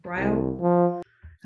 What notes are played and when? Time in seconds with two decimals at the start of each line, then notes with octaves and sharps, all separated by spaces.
0.18 C2
0.61 F3